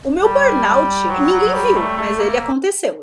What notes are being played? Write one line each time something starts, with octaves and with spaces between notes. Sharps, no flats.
G3
F#3
F#3
G3
A3
A3
A#3